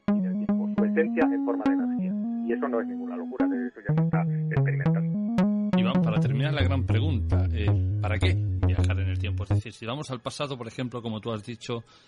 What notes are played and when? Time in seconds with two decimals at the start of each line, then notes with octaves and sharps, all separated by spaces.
0.08 G#3
0.19 F#3
0.35 G#3
0.49 G#3
0.78 G#3
1.07 A#3
1.21 C#4
1.66 C#4
1.80 B3
1.99 F#3
2.11 G#3
2.24 A#3
2.53 B3
3.40 C#4
3.54 B3
3.89 D#3
3.97 E3
4.13 E3
4.27 D#3
4.56 C#3
4.86 E3
5.14 G#3
5.28 A#3
5.38 F#3
5.43 G#3
5.73 F#3
5.95 F#3
6.02 E3
6.16 E3
6.26 B2
6.30 C#3
6.60 F#2
6.89 G#2
7.04 F#2
7.18 E2
7.32 F#2
7.47 E2
7.67 G#2
7.76 F#2
7.91 G#2
8.05 F#2
8.22 F#2
8.34 G#2
8.48 F#2
8.63 F#2
8.78 F#2
9.50 G#2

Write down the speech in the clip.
y del tiempo, su esencia en forma de energía. Y eso no es ninguna locura, de eso ya se está experimentando. Iván, para terminar la gran pregunta, eh, ¿para qué viajar en el tiempo? Es decir, si vamos al pasado, por ejemplo, como tú has dicho,